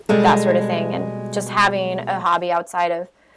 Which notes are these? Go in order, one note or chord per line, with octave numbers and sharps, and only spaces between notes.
B2 G3 G#3 A4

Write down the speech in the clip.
that sort of thing. And just having a hobby outside of